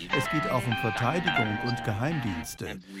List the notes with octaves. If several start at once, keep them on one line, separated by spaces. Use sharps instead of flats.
G2 C5
A2 E5
A3
G3
A#2
C3 G5
D3
C3
A#2
G5
F5
G5
A#2
A#2